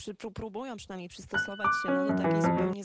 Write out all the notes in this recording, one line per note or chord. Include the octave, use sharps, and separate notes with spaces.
F#6
D6
C#4
F#2
E3
F2
F#3